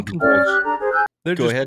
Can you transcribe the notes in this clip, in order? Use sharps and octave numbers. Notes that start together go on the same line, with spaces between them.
C#4 D5 F6
G4 F#6
D4 A4 A#5
G#4 A#4 C5
G#5 E6 F#6 G6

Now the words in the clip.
divulged. They're Go just ahead.